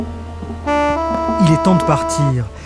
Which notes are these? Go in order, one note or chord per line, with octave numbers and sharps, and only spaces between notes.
D4
E4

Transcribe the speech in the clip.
Il est temps de partir.